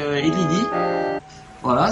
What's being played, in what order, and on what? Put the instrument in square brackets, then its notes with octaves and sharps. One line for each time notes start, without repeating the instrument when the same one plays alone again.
[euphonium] E2 [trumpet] G#4
[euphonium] F3 [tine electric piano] D4 D#5 F5 [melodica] G4